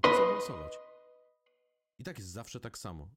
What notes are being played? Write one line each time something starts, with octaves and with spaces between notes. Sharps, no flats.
B4 D#5 C6